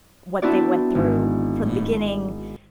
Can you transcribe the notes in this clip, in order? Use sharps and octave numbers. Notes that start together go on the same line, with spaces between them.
B3 C4 D4 E4 F#4 D5
G#1